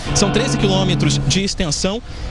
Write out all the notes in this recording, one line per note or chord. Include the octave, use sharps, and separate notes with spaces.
C#2 D3 B3 F4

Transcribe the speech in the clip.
São 13 quilômetros de extensão,